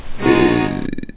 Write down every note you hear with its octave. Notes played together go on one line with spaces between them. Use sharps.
B2 G#3 D#4 F#4